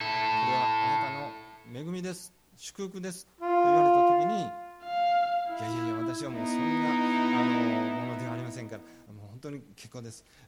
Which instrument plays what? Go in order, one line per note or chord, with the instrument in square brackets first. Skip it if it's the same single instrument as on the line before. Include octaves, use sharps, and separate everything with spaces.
[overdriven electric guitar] E4 A4
[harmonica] F4
[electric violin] F5
E4
[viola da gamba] B3 D#4 E4